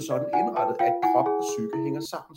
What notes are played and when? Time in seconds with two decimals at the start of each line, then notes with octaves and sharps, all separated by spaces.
0.11 D5
0.33 F4 F#5 G#5
0.56 B4 G5 A5
0.79 F4 F5 G5
1.02 E4 F#5 G#5
1.26 G#4
1.49 G#4
1.73 E4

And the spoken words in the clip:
sådan indrettet, at krop og psyke hænger sammen.